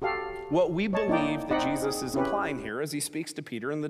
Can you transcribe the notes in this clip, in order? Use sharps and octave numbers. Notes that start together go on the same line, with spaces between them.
F#4 G4 A4 F5
C#5 D#5 A5
A#3 D#4 E4 D5 G5
C4 D#4 D5 D#5 F#5 B5
G#4
C#4 E4 G4 B4